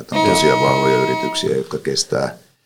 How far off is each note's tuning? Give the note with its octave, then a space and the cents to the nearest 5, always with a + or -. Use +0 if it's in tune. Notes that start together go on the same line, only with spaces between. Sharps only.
D#4 +40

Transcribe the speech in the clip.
Että on tosiaan Joo. vahvoja yrityksiä, jotka kestää,